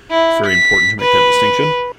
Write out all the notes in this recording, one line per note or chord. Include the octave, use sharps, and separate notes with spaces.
E4
B6
B4